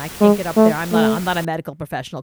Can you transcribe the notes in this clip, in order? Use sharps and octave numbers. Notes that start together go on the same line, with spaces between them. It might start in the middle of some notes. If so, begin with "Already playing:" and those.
G#3
A3
A3